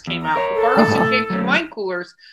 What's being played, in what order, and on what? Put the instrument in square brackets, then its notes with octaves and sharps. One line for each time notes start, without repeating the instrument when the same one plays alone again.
[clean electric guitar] E2
[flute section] A#5
[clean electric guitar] A#4 C#5
[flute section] A4
[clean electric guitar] A2
F#3 A3 C#4